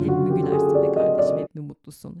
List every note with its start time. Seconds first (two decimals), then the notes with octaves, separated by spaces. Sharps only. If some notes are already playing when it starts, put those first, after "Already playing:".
Already playing: F#1 F#2 D3 F4
0.09 F#4
0.30 G4
0.43 A4
0.52 G#4
0.75 D5
0.96 D#5
1.19 D5